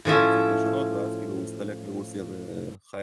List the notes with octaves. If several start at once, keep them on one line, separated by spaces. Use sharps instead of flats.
A2 F3 C#4 E5